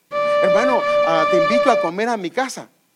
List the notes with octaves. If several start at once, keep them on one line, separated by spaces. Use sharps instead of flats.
D5
D5
D5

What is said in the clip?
Hermano, ah, te invito a comer a mi casa.